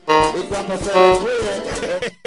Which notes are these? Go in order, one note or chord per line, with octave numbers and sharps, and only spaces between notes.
D#3
F#3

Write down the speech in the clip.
Cuando se descuide.